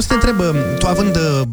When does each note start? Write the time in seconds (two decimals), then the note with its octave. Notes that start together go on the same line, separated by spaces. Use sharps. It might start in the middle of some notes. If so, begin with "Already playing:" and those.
0.10 A#3
0.54 F2 D5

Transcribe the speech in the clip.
să te întreb, uh, tu având uh,